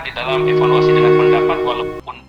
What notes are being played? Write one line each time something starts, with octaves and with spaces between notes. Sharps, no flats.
D#3 F#4